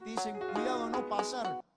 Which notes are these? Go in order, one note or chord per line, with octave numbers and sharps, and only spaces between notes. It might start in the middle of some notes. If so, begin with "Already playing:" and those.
Already playing: F#4
F#3
G#4
F#4
F4
G#3 D#4
G#3 B3
G#3
F#4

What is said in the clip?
te dicen, cuidado no pasar,